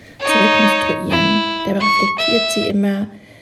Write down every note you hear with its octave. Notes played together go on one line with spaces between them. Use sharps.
D#4 C#5
E4
C#6
E5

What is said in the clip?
zu rekonstruieren. Dabei reflektiert sie immer